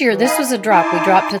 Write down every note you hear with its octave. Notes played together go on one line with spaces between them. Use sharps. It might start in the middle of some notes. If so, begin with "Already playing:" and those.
E3 F#3
D#4 D#5 F5 G#5 B5 D#6
D#3
D#4 E4 G#5 A5 C6 D6